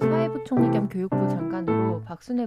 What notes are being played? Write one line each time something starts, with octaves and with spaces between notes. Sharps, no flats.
C3 A3 A4
C3 E3 A3 G4
C3 G3 D4
E4
A2 A3 A4